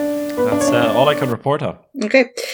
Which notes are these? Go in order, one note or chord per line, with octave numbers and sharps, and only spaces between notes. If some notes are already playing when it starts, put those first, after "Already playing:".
Already playing: D4 D5
B3 B4
D4 D5
C#5
D4 D5
D4 D5